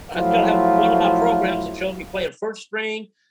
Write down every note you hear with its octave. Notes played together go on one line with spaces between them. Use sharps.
F3 F#3 A3 E4 F4